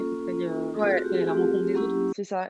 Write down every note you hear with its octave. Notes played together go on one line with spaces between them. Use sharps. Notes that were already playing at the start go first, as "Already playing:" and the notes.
Already playing: A#3 C#4 F4 A4
A#3 C#4 F4
A3 C4 F4 G#4
F#4
G4
G#4
A3 C4 F4 G4
F#3 A#3 C#4 E4 G4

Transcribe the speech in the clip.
il faut que tu ailles, euh, ouais, à la rencontre des autres. c'est ça.